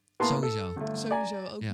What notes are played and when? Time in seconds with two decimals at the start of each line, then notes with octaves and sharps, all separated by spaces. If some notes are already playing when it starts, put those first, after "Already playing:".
0.20 A2 A#3 B3 A5 C6
0.43 A4
0.76 G1 A3
1.11 D5 G#5 A#5